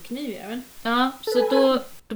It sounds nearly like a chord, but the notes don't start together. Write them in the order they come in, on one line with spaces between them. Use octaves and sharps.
A4 B4 G#5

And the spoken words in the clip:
knivjäveln. Ja, så då, då